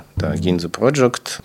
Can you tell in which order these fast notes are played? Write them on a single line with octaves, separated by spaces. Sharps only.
F#2 D#3 E3 G#3